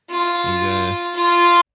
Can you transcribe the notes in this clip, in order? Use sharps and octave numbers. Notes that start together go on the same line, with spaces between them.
F4
F4